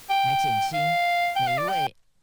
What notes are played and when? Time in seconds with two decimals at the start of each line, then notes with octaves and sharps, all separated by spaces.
0.10 G5
0.74 F5
1.36 G5
1.47 F5
1.58 D5
1.69 G5